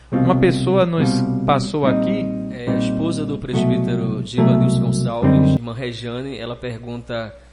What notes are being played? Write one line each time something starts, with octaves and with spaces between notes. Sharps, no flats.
C2 B2 G3 C4 F4
C2 B2 G3 C4 F4
A#2 G3 C4 D#4
A#2 G3 C4 D#4
C2 B2 F#3 A3
C2 B2 F#3 A3
F#2 D3 G3 C4 D#4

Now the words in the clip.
Uma pessoa nos passou aqui. É, a esposa do presbítero Givanilson Gonçalves, irmã Regiane, ela pergunta